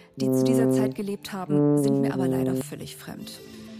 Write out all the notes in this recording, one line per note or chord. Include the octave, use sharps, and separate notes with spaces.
C3
D3
C#3
C3